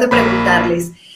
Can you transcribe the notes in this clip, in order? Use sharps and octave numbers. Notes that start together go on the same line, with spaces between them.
A#1 A#3 B5